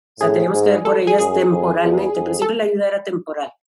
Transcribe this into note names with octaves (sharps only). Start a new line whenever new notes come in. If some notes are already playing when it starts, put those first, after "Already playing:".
A2 G#4
G#2
A4
G#4
F#2 G#4
F2
E2
F2
A4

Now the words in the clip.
sea, teníamos que ver por ellas temporalmente, pero siempre la ayuda era temporal,